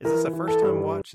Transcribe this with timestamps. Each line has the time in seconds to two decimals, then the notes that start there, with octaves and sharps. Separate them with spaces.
0.04 E3 A#4
0.33 E3
0.48 A4
0.62 G2